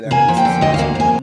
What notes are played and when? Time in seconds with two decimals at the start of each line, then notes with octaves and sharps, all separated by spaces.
0.11 A#3 G#5
0.28 F3
0.37 G5
0.45 D3
0.61 D2 D#5
0.74 F5
0.79 A#3
0.95 F3 G#5